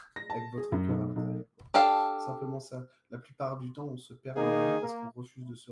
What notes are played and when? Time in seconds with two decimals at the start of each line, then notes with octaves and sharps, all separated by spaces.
0.16 A#6
0.30 A5
0.57 G#4
0.72 F#2
0.89 B1
1.16 B1
1.74 D4 G4 A4 F5
4.36 D#3 A#3 D#4 G#4
4.81 A#3